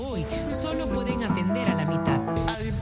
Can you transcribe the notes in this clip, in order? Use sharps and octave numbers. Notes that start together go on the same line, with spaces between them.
A3
E4
C4
C4
G3
G2
G2
E4
G2
E3
A1
E3